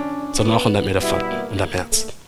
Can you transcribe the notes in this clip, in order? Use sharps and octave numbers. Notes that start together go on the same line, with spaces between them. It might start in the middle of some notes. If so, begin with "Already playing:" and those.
Already playing: C#4 D4
B3
B3
B2 G3 B3 E4
A#3
A3